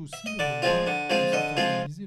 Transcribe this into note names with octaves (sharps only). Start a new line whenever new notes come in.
E5
D#5
D3 D5
F3 G#3 C4 F4
D3
F3 G#3 C4 F4
D3 D#5
F3 G#3 C4 F4